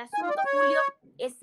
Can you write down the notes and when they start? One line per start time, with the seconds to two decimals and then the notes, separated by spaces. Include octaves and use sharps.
0.14 G#5
0.22 F4
0.30 D5
0.37 G5
0.45 C#5